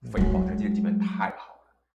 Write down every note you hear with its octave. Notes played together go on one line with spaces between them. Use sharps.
F#3 G#3